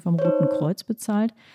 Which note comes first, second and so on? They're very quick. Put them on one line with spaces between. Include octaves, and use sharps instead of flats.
C#5 C5 D#4